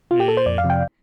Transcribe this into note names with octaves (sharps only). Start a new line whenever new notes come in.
F4
G4
A4
C5
F2 D5
F5
C3 F3
G5